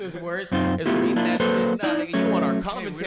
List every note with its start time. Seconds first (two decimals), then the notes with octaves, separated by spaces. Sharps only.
0.52 F#2 C4 D#4 F4
0.86 A3 B3 E4 F4 G4
1.16 A#3 D4 E4 F4
1.40 F#3 A#3 A4 B4 C5
1.83 D#4 E4 D5
2.13 F#3 A3 C#4 C#5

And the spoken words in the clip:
as worth as reading that shit. No, nigga, you want our Hey, we commentary.